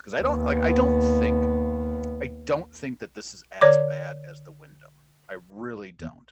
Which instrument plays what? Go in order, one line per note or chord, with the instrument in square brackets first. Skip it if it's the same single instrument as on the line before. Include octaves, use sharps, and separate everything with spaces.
[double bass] D#2 B3
[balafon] D3 C#5 D5 D6